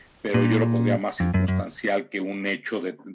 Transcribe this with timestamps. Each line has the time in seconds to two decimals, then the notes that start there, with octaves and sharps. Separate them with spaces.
0.34 A#2
1.20 F2
1.34 F#2
1.48 F#2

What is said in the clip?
pero yo lo podría más circunstancial que un hecho de,